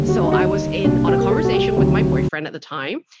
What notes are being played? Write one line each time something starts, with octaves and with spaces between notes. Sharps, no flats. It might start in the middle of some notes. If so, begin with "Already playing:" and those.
Already playing: D#2 D3 G3
F#4
D#4
F#4
D#4
C2 A#2 G3 D4
G4
A#4
A4
F#4
G4
D2 C3 D#3 F#3